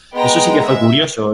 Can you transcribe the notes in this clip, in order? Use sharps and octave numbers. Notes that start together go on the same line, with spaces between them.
G#3 B3 G5 A#5
E5